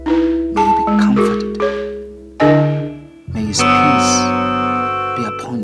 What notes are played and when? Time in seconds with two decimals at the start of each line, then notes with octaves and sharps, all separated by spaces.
0.06 D#4 E4 B4
0.56 G#4 A5
0.87 G#3
1.16 F#4 G#4 A#4
1.60 G#4 C#5
2.40 D3 D4 A#4 D#5 G#5
3.59 F#3 B3 F#4 C5 E6 D7 E7